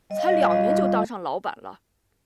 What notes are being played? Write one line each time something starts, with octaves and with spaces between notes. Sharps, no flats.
G3 D#5
F5
F4 D#5
G3 D#5
G3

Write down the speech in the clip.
才两年就当上老板了。